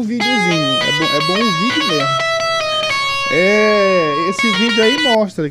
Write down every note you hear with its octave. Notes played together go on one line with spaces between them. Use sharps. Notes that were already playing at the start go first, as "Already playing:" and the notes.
G#4
D#5
B4
C#5
C#5
D#5
C#5
B4
C#5
D#5
E5
E5
E5
D#5
D#5
C#5
C#5
A#4
A#4
B4
B4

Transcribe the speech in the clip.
um videozinho. É bom, é bom o vídeo mesmo. É, esse vídeo aí mostra